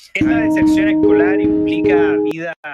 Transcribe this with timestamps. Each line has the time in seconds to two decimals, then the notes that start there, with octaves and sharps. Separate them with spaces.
0.21 D#4
0.62 D#4
1.03 G#4
1.44 D#4
1.84 G#4